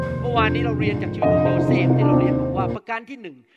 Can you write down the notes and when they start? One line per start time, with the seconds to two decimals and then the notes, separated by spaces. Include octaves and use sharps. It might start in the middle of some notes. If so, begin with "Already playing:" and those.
Already playing: F1 D#2 D#3 C5
0.34 F1 F2 D3
0.78 A#1 G#2 D#3
1.22 F1 F2 D3 D#5
1.45 C5
1.58 D#4
1.68 C2 C3 D#3 F4
1.79 F4
1.90 D#4
2.01 D4
2.12 D#2 D#3 C4
2.57 A#2